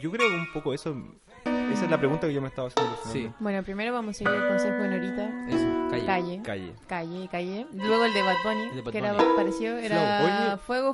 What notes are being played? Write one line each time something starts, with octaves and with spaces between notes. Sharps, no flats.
C#6 D6 F6 A#6 C#7 D#7
B3 D#4 D5
A4 A#4
B3 D5 D#6 F#6
E4 F#4
C5 B5
E4 A#4 B4